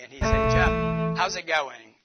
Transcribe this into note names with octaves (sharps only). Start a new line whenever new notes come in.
C#3 A3
C#3
B2
E3
F#3
E3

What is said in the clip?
and he'd say, Jeff, how's it going?